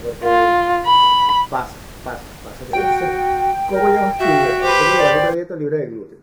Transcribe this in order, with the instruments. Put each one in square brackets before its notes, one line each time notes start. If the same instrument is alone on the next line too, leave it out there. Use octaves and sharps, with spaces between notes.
[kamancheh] F4
B5
[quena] F#4 [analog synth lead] G5
[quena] A#4
[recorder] F#4 [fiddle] E5 [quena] F5
[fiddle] G4 B4 [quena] C5
[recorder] D5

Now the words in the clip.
Porque pasa, pasa, pasa. Que, Sí, entonces, sí. ¿cómo llevas tu dieta? ¿Cómo llevar una dieta libre de gluten?